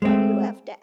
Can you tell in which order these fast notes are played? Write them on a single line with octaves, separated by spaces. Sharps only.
G#3 C4 A3